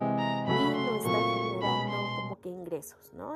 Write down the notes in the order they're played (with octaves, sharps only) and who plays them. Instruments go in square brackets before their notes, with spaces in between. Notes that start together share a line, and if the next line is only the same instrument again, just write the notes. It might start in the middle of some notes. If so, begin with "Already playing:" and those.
Already playing: [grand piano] C3 E3 G#3 C4
[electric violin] A#5
[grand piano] C#3 F#3 A3 C#4 F#4 [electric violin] B5
[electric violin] C6
[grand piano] A#2 F#3 A3 C4 F4 [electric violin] C#6
[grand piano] B2 G#3 C#4 [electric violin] B5
[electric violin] C6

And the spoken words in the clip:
y no está generando como que ingresos, ¿no?